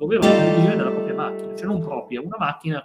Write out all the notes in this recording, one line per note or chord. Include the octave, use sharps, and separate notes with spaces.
G3 A3 D#4 F4 G4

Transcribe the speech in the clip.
ovvero condivisione della propria macchina, cioè non propria, una macchina